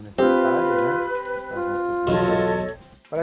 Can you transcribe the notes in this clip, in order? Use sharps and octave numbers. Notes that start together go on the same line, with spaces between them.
C4 F4 G4 B4
F4
B1 E2 B2 A4 C#5 D#5